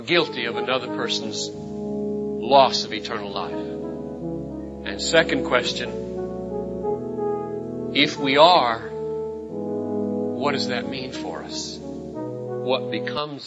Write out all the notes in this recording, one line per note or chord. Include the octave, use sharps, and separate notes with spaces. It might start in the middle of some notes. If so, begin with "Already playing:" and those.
G#2 D#3 G#3 A4
G#4
D#4
C#4
D#2 C#3 G#3
C#4
D#2 C#3 G#3 B3
D#4
E4
C#2 C#3 E3
D#4
D#4
F#4
C#2 B2 F#3 A3 B4
A4
F#4
G#4
E2 B2 A3 G#4
G#4
D#2 D#3 A3 A4
B4
A4
G#2 E3 G#3 B3
D#2 C#3 F#3 A3 C#4
D#4
D#4
C#4
B2 G#3 B3 D#4
F#4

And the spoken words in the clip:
guilty of another person's loss of eternal life? And second question, if we are, what does that mean for us? what becomes